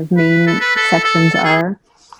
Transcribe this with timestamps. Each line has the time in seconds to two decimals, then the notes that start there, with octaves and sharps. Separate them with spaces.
0.17 B4
0.46 A4
0.60 B4
0.76 A4
1.04 A4
1.34 A4
1.44 G#4